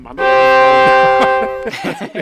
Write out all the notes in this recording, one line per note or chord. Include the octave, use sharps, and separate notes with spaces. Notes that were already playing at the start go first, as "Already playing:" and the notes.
G4 C5